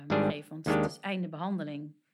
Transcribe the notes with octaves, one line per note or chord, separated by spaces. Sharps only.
G#1 G#2 G3 D4 G#4
D#2 D#3 G#3 D4 G4